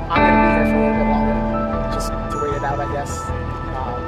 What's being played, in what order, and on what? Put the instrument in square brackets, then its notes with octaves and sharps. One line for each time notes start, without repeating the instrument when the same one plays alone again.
[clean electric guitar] A3 D4